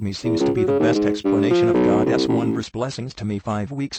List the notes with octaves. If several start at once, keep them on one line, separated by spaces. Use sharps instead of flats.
E2
C#2
F#3
C#3
D#2
G#2
G2
F3
B1
C2
A1
A1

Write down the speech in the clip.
me seems to be the best explanation of God's wondrous blessings to me five weeks